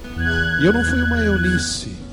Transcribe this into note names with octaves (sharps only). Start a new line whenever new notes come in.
E2 F#6 G#6